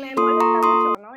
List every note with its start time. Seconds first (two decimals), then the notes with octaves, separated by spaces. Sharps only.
0.17 A#3 F4 A4 C6 D#6
0.40 A#5 C#6
0.63 C6 D#6